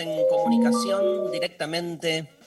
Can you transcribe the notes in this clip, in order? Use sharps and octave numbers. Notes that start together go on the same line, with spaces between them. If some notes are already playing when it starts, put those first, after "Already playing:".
D#5
C5
G#5
A#3
B4
D6
D5
F#4
D#5
C5